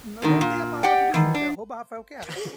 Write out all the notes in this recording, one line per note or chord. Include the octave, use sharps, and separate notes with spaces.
B2 D3 D#3
A#2
G4 D5 F#5 G5
D#3 E3
D4